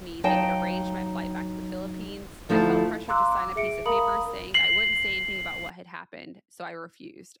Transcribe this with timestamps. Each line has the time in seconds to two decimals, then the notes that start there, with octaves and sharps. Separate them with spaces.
0.24 F#3 D#4 F5 G5 A5
2.49 D2 F3 A3 D#4 E4
3.08 F5 A#5 C6 D6 E6 F#6
3.32 D6
3.56 G#4 E5 C#7 D7
3.85 A#4 F5 A#5 B5 D#6 F#7
4.54 C7 F#7